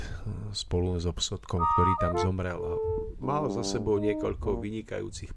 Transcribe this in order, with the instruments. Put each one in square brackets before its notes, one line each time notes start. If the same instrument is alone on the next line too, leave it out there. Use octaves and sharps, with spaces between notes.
[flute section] A#5 D6 D#6
D#5 D#6
F4 A4
[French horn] A4
G2
D#4
A#2